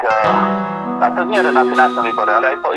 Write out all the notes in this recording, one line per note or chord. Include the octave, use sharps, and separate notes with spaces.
C5
E3 F#3 G3
B3
F#4
D#6
F4